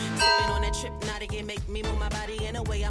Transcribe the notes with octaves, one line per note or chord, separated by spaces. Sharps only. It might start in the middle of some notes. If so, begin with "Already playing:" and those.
G#4 E5 A#5 B5 G6 E7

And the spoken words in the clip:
sipping on that trip, not again, make me move my body in a way I